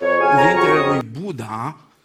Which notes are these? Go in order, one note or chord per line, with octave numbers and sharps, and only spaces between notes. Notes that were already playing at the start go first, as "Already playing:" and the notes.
F2 C#5
C#3 F#3 C#4 G#5
F2 A#5
C#3 F#3 C#4 C#6
F2 D#6